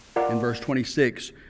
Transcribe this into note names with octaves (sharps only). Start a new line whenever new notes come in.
F4 A#4 D5 F#5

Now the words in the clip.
In verse 26,